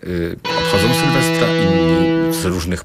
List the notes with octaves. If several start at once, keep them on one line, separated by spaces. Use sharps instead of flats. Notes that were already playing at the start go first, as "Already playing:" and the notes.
E3 B4